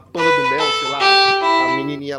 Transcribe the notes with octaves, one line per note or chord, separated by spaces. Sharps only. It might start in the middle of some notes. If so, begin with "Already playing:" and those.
B4
A4
G4
E4